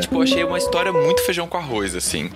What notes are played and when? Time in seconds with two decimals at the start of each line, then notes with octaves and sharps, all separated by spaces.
0.12 C4
0.31 C#5
0.51 B4
0.77 B5
0.95 B4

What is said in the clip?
tipo, eu achei uma história muito feijão com arroz, assim.